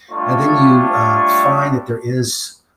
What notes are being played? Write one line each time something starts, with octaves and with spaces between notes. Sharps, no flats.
G3 A3 D4 F4 C#5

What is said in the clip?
And then you uh, find that there is